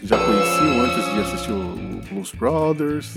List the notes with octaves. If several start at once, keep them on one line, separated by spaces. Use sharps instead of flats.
F3 C#4 D4 B4 E6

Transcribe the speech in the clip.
Já conheciam antes de assistir o, Blues Brothers?